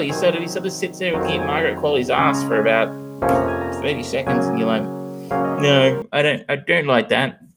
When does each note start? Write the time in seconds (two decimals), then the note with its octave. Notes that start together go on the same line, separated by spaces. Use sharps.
0.09 C3 D#3 F#3 C4 G#5
1.13 F2 D#3 F#3 C4 A#5
1.26 G#5
1.39 G#5
1.52 A#5
2.17 C#3 G#3 C#4 G#5
2.35 A#5
2.52 G#5
3.22 F2 C3 F3 A#3 C#4
3.35 A#5
3.48 G#5
3.61 A#5
4.27 C#3 F#3 A#3 G#5
5.31 C#3 F#3 A#3 C#4 F5
5.45 D#5
5.58 C#5
5.71 C5
5.83 A#4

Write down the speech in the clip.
He sort of he sort of sits there looking at Margaret Qualley's ass for about 30 seconds, and you're like, no, I don't I don't like that.